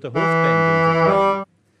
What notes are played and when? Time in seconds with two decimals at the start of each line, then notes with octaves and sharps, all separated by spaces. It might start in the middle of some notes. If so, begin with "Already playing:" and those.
0.15 E3
1.07 G3